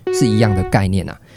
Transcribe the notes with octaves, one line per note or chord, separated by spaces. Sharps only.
F#4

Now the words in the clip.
是一样的概念啊，